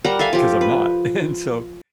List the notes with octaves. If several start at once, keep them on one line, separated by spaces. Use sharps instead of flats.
G3 A#4 F#5 A#5
A4 E5 F5 G#5
F3 G4
B4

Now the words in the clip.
Because I'm not. And so